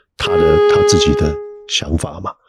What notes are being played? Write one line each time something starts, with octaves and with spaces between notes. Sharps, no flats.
G#4